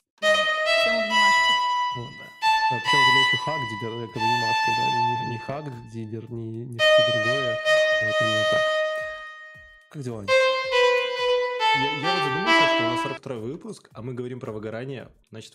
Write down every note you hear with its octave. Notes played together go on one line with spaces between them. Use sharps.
D#5
E5
B5
A5
B5
A5
D#5
D#5
D#5
D#5
C5
B4
B4
A4
G4
E4